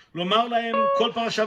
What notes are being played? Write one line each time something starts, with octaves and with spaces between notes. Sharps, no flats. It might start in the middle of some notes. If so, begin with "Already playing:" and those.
C#5